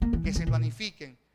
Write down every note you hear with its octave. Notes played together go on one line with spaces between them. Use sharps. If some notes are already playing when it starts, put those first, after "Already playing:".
A#3
E3
G3
E3
A#2